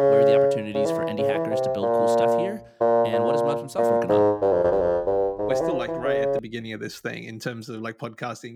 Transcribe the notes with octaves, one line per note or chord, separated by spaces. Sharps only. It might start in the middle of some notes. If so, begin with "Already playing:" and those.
Already playing: C#3
C#3
E3
C#3
E3
C3
A#2
A#2
A#2
A#2
G#2
G2
F2
F2
G2
F2
G2
G#2
C3
E3
F3
E3
C#3